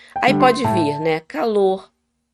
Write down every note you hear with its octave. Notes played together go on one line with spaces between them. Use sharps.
G5
D3 G3
C6
A2 A5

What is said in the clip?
Aí pode vir, né, calor,